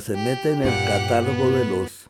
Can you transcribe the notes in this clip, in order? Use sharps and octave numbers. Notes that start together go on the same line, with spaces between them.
G4
G2 A#2 G4 F#5
B3